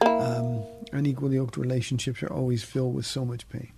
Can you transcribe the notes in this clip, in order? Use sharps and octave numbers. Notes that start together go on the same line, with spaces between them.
A#3 E4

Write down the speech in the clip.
Um, yoked relationships are always filled with so much pain.